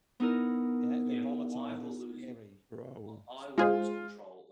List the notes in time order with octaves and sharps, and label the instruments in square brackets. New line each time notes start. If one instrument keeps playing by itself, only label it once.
[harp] B3 D#4 E4 A#4
[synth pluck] G#3 G#4 C5 [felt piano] F4